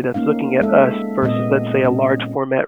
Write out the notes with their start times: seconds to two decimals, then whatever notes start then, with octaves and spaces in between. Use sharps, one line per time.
0.14 A3 A#3 C#4 D#4 F5
0.61 G#3 A4 E5
1.22 A#2 G#3 B3 C4 D#5
1.85 C#4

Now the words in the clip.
that's looking at us versus, let's say, a large format